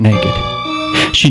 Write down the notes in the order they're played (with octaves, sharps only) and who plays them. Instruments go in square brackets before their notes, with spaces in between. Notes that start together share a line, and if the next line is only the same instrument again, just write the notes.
[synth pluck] B1 F3 C7 [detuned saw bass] B2 [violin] D5 G#5 [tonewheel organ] D6
[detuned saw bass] D#4 [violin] E6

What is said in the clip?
naked. She